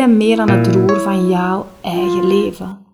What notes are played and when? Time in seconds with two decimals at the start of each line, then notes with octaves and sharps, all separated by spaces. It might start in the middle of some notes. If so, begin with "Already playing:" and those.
0.22 E4
0.48 A#2
0.89 C#5
1.92 F4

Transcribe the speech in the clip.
en meer aan het roer van jouw eigen leven,